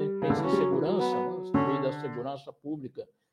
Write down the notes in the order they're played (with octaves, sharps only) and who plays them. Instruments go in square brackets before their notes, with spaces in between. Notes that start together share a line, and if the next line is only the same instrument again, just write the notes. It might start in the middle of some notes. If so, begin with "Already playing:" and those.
Already playing: [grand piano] G3
C#3
D3
E3
[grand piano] F#3 [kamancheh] C#4
[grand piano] G3
F#3
E3
F#3
[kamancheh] B3
[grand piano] D3 [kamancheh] C#4